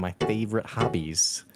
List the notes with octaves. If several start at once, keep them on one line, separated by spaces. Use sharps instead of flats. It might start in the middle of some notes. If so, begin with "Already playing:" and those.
E3 A3 C#4 F#4
E3 A3 C#4 F#4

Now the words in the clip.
my favorite hobbies.